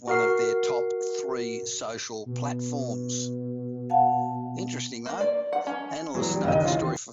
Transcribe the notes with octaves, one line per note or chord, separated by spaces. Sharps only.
F#4 A#4 C7
B2
F5 F#5 A5
A#3
D5
F#5
C#4
E2 E3 F#3 G#3
G3
A#1 D#2 C#3 G3 D#5
E3 C#4 F4
D#3